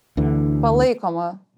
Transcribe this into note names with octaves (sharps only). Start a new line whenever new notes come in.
D2 D3 E3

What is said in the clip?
palaikoma,